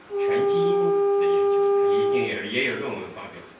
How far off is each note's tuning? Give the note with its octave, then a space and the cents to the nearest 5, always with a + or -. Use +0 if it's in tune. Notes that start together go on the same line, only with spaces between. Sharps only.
G4 +35